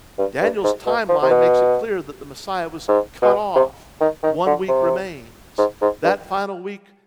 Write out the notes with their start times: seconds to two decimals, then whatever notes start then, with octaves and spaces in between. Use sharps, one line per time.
0.18 G2
0.42 G2
0.64 G#2
0.86 B2
1.09 F3
1.22 C3
1.30 B2
2.88 G#2
3.22 B2
3.56 C3
4.01 D#3
4.23 D#3
4.46 D3
4.68 C3
5.58 G#2
5.81 G#2
6.04 G2